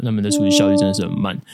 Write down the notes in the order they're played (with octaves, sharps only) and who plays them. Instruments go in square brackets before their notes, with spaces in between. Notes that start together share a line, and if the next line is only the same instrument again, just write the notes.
[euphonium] D4